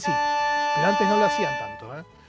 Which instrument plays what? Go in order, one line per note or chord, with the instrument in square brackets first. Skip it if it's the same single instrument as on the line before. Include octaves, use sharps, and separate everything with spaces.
[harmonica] D5 A5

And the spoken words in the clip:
sí, pero antes no lo hacían tanto, ¿eh?